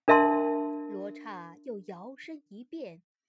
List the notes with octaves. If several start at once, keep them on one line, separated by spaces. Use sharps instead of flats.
D4 A#4 E5 A5 C6